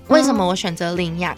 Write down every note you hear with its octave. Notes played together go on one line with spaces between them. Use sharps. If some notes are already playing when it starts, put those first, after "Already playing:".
C4
C#4